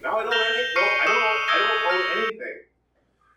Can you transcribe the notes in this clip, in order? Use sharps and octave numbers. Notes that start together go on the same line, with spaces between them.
F6 G6 A#6 E7 F7 G7
C#6 F6 C7 C#7 D#7
C#6 D#6 E6 C#7 E7
D#6 E6 G6 G#6 A#6 G7
F6 A#6 F7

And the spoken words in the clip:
Now I don't any, no, I don't own, I don't own anything.